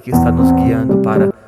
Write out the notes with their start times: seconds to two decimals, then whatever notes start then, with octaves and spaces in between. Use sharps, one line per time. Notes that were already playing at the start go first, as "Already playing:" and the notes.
0.12 E2
0.38 C4
0.64 C3
0.89 G3
1.15 G3